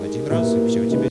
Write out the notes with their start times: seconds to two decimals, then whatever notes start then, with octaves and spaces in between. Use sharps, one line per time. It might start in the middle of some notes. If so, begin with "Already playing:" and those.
Already playing: G#3 D#4 G4 A#4 D#5
0.30 A#2 A#3 E4 G4 B4
0.90 C#3 G#3 D#4 G4 B4